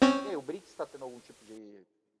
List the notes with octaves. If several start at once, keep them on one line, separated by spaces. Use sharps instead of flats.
C4 C#4 C#5